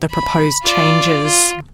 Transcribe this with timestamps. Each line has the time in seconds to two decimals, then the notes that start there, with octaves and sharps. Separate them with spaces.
0.11 B5
0.63 F4 D5
1.24 F4